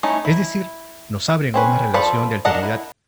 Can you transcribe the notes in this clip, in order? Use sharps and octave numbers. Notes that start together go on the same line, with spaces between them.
A3 C#4 D#4 E4
E4
C4 C#4 B4
F3 A4 D5 B5
D4 A4 A#4 D#5 F#5
E4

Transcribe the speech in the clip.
Es decir, nos abren a una relación de alteridad,